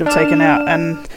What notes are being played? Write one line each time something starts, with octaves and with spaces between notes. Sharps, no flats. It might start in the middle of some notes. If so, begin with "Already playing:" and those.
D4 F6 E7